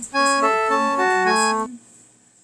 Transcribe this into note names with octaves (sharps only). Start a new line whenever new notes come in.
C#4 G#5
A4 E5
C#4 A5
F#4 A5
A3 G#5